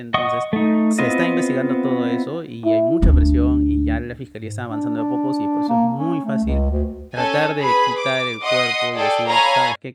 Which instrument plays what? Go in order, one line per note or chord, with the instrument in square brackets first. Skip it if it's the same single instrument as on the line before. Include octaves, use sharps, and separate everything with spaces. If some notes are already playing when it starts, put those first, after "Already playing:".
[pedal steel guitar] D#5 F#5 C#6 D#6
A3 D#4
B3 C4 E4 F4 D#5
[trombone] E4
[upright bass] D2 D4
[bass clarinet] G#2
D4
D4
A#3
C#4
A3
C#2
D2
[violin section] C#4 A4 G#5
G#4 B4 B5
D6
D#5 F#5 C6 D#6
G#4 A4 D5 G5
A4 C#5 F5 G#5 A#5 B5